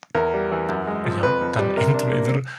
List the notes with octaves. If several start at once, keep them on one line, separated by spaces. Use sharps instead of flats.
E2 A#4
G3
E3
F#2
G#3
F3
F2 B4
F2
G3
C3 A#4
D4
A#3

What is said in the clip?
ja, dann entweder